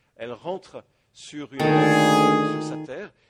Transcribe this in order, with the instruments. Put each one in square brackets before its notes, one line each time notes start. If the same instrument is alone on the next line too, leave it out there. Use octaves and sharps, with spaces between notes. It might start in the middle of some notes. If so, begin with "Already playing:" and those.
[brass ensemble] D2 A#2 [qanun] D#3 A4 [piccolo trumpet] G#4